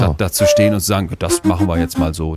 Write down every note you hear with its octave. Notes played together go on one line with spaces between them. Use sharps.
D5
F4
D#4
D#4
C4
C4